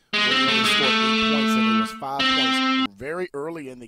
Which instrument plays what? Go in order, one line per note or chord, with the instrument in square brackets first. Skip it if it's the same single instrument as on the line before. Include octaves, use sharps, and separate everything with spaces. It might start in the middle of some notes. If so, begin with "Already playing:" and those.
[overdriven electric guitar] G#3
C4
A3
G#3
A3
C4